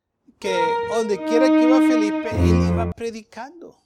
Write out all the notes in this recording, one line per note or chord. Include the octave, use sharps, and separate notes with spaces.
A#4
D#4
F2